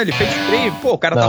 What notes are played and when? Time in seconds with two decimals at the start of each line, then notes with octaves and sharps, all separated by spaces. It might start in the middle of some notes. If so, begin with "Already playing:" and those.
0.12 B2
0.20 C#3
0.29 G2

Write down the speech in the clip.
Ele fez três. Pô, o cara tá não.